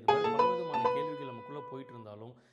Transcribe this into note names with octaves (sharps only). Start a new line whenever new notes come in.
G#4 G#5
A4 A5
B4 B5
A5
B4 B5